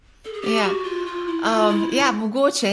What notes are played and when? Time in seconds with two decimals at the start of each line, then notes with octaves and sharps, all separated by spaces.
0.25 A4
0.33 G#4
0.42 G4
0.63 F#4
0.84 F4
1.06 F4
1.27 E4
1.48 F4
1.69 E4
1.91 E4